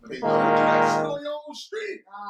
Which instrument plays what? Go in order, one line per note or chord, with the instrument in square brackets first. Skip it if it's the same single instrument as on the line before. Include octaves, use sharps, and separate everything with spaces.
[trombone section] A#2 D#3 G#3 A#3